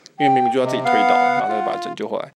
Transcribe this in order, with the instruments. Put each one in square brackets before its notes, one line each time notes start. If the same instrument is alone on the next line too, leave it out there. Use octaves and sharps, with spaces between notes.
[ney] G5
[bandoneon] C3 [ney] D#5
[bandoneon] B3 F5 [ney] F#5
[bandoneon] F4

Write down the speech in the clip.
因为明明就要自己推倒了，然后再把它拯救回来。